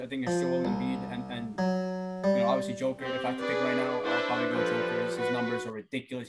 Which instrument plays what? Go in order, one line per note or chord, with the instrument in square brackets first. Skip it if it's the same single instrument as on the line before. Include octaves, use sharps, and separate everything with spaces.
[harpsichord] F3
C2
F#3
G3
[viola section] C4 G4
D4 G#4 B4 D5
D4 E4 B4 C5 E5
F3 G3 A4 B4
F#4 B4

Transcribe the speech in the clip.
I think it's Joel Embiid and and you know obviously Joker. If I have to pick right now, I'll probably go Joker. His, his numbers are ridiculous.